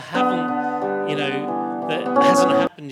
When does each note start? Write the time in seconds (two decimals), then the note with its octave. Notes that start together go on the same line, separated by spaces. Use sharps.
0.14 D3 B3
0.48 D3
0.82 G3
1.15 D3
1.48 E3
1.82 E3
2.06 B3
2.15 A2 C#4
2.37 B3
2.48 A2